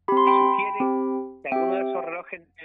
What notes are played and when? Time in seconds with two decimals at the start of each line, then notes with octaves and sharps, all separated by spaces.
0.08 C4 G4 B5
0.17 C6
0.27 G5 B5
0.80 C4 G4
1.52 C4 G4 E5 G5